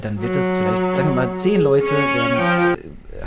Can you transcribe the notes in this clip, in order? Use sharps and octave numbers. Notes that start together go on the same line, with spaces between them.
F#3
G#4
C#4 C#5
F3 G5